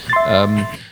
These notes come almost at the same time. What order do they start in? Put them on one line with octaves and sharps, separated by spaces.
A6 C6 E5